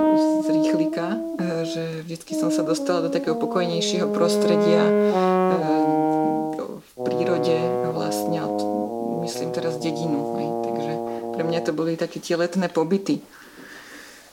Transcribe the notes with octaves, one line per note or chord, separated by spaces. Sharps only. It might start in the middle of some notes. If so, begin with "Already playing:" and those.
Already playing: D#4
D#4
E4
E4
D#4
C#4
A#3
G#3
F#3
D#3
B2
G#2
G#2
A#2
B2
A#2
A#2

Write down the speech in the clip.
z rýchlika, že vždycky som sa dostala do takého pokojnejšieho prostredia e, v prírode vlastne, myslím teraz dedinu. Hej. Takže pre mňa to boli také tie letné pobyty.